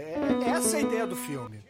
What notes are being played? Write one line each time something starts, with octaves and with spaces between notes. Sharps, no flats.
D4
C#4
B3
B3
A3
B3